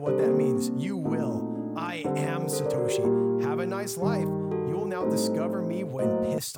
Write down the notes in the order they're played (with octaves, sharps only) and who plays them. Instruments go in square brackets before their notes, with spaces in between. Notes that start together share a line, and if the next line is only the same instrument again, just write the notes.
[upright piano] C3 G3 D4 [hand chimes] A4 C5
[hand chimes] G4 A#4
A#3
C4
A#3
C4
[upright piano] A#2 A3 D#4 F#4
[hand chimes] D4
[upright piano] D3 G3 C4
[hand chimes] A#4
A4 C5
A#4 D5
F#4
G4
[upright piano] A#2 G3 A#3 [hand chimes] G4
[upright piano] G2 D#3 G3 [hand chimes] G4
[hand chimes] F#4 A4
[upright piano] A2 G3 C4 D#4 [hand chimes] A4 C5
[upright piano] A2 F#3 A#3 [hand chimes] C5 D#5